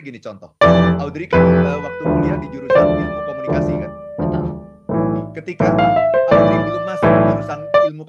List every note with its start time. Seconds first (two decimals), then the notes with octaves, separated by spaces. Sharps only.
0.61 F1 F2 E3 D5
1.33 F1 F2 E3 B4
2.05 E1 D2 D3 F3
2.70 C5
2.75 E1 D2 D3 F3 D5
3.47 E1 D2 D3 F3
4.18 E1 D2 D3 F3
4.89 B1 A2 E3
5.60 B1 A2 E3
5.79 F5
5.96 E5
6.14 C5
6.31 B1 A2 E3 D5
7.03 B1 A2 E3
7.74 D5